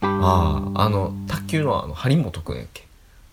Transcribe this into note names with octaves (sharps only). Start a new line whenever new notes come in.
G2 G4 B5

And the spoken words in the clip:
あああの卓球のあの張本君やっけ？